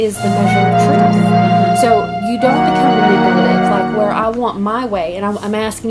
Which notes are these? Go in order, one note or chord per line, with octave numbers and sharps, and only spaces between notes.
A#2 F3 G#3 F5
F#5
F5
D#3 F#3 A#3 F#5